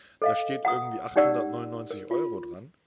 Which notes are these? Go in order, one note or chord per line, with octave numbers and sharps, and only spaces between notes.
A4 D#5 F5
F#5 A#5 D#6
C#4 D#4 G4 D5 F#5 E6
A#4
F4